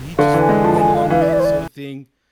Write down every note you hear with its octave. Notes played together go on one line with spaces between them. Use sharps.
D3 F5
E3
G#5
G#3
F3 A5
A5
G#5
F5
E3 F5
D5
E5
D5
C5
D5